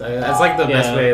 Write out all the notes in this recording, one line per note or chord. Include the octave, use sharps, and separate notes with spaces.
F#5 G#5 D6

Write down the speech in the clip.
Uh, That's like the best way.